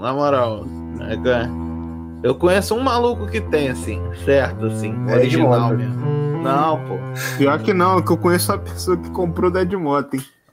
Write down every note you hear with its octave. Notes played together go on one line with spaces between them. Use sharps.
G#2
E2
F2
F2
F2
E2
F2
F2
A2
B2
D3
E3
C3
A2
G#2
G#2
F2
E2
F2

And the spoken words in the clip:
Na moral. É, cara, Eu conheço um maluco que tem, assim, certo, assim, o É de original moto. mesmo. Não, pô. Pior que não, que eu conheço a pessoa que comprou da Edmoto, hein?